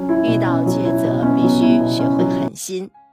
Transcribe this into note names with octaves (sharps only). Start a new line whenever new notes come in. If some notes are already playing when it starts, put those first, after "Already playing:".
Already playing: F#3 C#4
E4
B2
C#4
F#3
E4
B2
B3 C#4
F#3
E4
B2
C#4
F#3